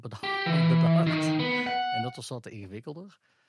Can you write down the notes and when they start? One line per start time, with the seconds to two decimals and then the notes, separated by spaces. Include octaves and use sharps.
0.24 G4
0.46 E3
1.07 D#3
1.39 B3
1.67 F#5